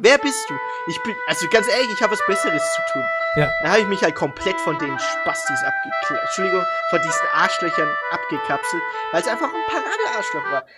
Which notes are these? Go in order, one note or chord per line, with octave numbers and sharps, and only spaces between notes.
A4
B4
D5
E5
E5
E5
E5
B4
E4
E4
D4
E4
G5
E5
G5
E5
D5
E5
E5
E5
B4
D5
E5
D5
B4
A4
B4
A4
E4
A4
B4
G4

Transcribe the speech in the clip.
Wer bist du? Ich bin, also ganz ehrlich, ich habe was Besseres zu tun. Ja. Da habe ich mich halt komplett von den Spastis abgekapselt. Entschuldigung, von diesen Arschlöchern abgekapselt, weil es einfach ein Paradearschloch war.